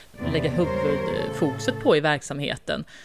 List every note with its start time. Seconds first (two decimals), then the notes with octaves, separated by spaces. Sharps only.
0.19 E2 C3 C4 B4 D5
0.58 E2 G2 G3 A#4 C5 C#5
1.15 A2 C#3 A4